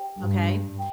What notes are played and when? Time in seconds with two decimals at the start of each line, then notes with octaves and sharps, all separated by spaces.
0.18 G2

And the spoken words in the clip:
Okay.